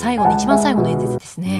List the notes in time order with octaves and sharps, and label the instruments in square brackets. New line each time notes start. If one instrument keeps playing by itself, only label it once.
[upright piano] G#5
[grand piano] C#2 [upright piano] F#5 A5
[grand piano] G#3 [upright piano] E5 G#5
[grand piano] B2
B2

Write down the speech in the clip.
最後の一番最後の演説ですね。